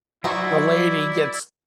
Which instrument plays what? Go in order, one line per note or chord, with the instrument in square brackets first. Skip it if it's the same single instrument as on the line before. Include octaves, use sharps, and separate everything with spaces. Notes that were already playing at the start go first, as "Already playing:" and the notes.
[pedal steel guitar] F#3 C#6 [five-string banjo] D#4 F#4 C5 [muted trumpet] E4 [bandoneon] D5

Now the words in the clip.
the lady gets